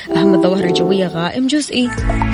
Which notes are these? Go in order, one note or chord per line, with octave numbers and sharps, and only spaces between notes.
E4 G4
F#2 D#3 A3 C4 F#4 A4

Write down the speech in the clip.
أهم الظواهر الجوية غائم جزئي.